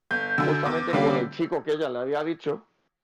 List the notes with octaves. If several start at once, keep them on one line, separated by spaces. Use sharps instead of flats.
G1 G6
F#2 D3 E6
E2 D6
D3 G3 A#3 C#4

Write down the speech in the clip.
justamente con el chico que ella le había dicho